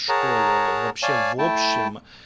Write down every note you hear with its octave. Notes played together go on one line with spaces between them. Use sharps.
G#4 A#4 C#5 F#5 A5 A#5
C#5 D5 F5 G#5 A5
A3 E4 G5 A5